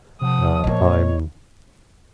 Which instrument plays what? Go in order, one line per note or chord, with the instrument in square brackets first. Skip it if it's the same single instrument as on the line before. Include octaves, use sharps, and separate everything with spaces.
[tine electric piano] C3 [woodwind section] F3 [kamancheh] F#5 D#6
[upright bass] A#2 A#3 [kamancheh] C#5 [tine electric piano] D#5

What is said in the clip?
Uh, I'm,